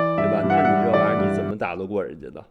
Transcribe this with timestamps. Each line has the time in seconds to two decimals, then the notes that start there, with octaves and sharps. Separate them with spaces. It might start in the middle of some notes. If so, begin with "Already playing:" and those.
Already playing: E3 D5
0.18 G2 E5
0.43 G2
0.50 F#5
0.57 E5
0.65 G3 F#5
0.94 E3 D5
1.19 G2